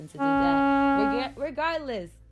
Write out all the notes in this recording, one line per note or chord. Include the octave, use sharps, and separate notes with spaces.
C#4